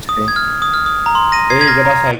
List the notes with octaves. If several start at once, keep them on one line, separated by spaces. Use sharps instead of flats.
D#6
G#6
F6
D#6
F6
D#6
A#5
C6
A#6 D#7
G#6 C7
G#6
F6 A#6
A#5